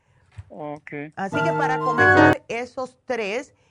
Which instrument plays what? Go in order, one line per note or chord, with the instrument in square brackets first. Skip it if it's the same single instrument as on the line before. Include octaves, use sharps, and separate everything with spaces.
[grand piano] D#3 E5 F6 [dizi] A5
[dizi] C6
[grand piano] G2 F#6 [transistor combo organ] F#4 [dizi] G#6
[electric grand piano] C#3 D#4 [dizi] B4